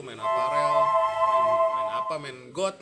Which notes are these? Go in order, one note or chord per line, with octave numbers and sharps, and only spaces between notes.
E5 A5 C6